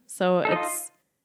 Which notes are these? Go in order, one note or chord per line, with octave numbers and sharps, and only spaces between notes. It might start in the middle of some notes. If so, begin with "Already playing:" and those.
D#4 F4 A4 D#5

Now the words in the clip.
So it's